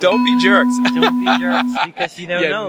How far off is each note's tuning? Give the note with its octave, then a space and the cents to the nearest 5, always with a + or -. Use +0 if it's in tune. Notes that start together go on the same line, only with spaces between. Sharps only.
B3 +5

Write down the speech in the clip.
Don't be jerks. Don't be jerks because you don't You know.